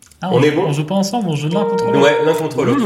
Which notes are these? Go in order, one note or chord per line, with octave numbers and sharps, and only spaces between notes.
A#4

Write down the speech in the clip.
Ah, On est bon On joue pas ensemble, on joue l'un contre l'autre. Ouais, l'un contre l'autre.